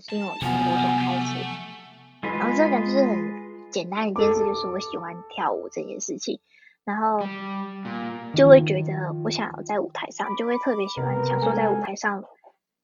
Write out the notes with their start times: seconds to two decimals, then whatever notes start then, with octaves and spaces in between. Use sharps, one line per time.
0.09 A5
0.42 C3 F3 F#3 B3 G4 F5 G#5
1.10 A3
2.23 G#3 F4 B4
4.16 A4 D6
7.21 G3
7.85 A#2
8.34 D#3 F3
10.24 B5 D6
10.97 C3 B3 A#4
11.42 G#3 A4 G#5